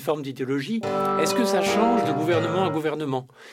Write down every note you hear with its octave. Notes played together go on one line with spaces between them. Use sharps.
D3 G3 B3
B4 C#5
A#3 E4 G#4
B2
A2 D#3